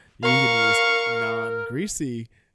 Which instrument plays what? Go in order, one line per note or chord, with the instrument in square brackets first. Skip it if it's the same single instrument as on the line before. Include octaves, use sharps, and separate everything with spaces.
[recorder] A#4 [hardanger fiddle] F5 C#6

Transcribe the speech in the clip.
you can use non-greasy